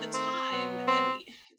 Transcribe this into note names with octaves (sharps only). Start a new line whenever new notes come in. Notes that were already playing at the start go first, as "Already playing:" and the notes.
Already playing: D#3 A3
C4
B2 F#3 B3
C4